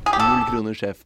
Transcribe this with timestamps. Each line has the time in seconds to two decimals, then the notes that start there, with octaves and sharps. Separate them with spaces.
0.06 G#4
0.13 G4
0.20 A4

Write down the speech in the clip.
Null kroner, sjef.